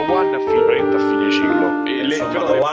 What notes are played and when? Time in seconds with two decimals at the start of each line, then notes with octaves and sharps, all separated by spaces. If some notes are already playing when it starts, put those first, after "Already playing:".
Already playing: D#4
0.08 G4
0.47 A4
0.56 A#4
0.78 D4 G4
1.42 D#4
1.50 F4
2.20 D#4 D#5
2.47 C5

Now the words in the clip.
One a, fi, praticamente a fine ciclo. E Eh, le, Insomma, però la le One